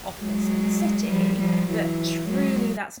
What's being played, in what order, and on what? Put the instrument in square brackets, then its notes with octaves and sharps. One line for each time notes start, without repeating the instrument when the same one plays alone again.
[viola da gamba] F#3 G#3
F3 G3
F3 G3
E3 F#3
F#3 G#3